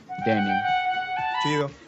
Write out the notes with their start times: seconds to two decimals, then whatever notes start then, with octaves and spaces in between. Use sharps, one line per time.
0.09 F#5
0.21 G5
0.36 F#5
0.49 G5
0.62 F#5
0.89 F#5
1.17 A5
1.34 B5